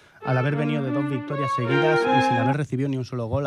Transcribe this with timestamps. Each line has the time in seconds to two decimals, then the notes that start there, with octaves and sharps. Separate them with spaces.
0.24 A4
0.53 A#3
0.87 D4
1.31 C#5
1.66 F4 A#4 G5
2.03 C4 G#5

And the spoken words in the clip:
al haber venido de dos victorias seguidas y sin haber recibido ni un solo gol,